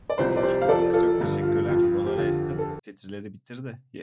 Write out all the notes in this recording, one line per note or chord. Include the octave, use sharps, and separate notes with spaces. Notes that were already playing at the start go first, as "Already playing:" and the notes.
D5
C2 C3 F3 G4 C5
D5
G4 C5
F5
F2 F3 A4 D5
F4 A4
G2 D3 F3
F4
F2 F3 F4
G4
F2 D3 F3 F4
A4